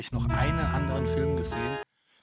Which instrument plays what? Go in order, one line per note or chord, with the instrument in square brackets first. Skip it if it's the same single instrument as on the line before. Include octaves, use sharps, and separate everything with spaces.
[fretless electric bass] D#1 C2 A#2
[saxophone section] D#4 E4
[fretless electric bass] B1 E2 F#3
[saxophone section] A3
D#4 F4 G#4